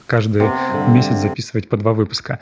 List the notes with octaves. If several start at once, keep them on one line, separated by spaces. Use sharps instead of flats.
C3 B3
G2 D3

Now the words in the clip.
каждый месяц записывать по два выпуска.